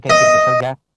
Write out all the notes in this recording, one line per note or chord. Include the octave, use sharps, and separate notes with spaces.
D#5